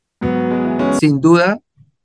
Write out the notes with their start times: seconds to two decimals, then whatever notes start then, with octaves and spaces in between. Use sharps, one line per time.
0.21 G#2 F#3 B3
0.51 G#3
0.65 E3
0.79 G#3 C#4